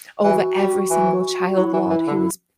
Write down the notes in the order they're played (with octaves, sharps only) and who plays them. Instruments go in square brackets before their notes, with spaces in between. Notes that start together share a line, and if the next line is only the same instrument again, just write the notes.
[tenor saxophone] E3 [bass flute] F#4
[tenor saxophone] G3
E3
[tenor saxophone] F#3 [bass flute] E4
[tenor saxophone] E3
E3
D3